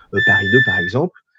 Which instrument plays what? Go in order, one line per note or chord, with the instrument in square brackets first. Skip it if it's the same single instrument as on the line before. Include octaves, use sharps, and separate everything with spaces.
[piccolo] A6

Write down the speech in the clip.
Paris 2, par exemple,